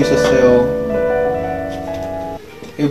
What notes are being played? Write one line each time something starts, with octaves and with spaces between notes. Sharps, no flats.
D2 C#3 E3 B4 D5
B4 D5
E5
B4 D5
D5 F#5
F#2 E3 F#5
E5
D5 F#5
E5 G#5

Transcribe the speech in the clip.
있었어요. 이